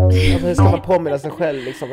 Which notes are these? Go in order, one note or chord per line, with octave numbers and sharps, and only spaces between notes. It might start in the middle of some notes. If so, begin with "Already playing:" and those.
Already playing: F#2
G2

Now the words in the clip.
Alltså hur ska man påminna sig själv liksom?